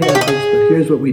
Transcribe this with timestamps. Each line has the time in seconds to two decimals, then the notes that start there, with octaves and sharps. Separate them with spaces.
0.02 F#4
0.09 C#5
0.15 G4
0.21 D#5
0.28 G#4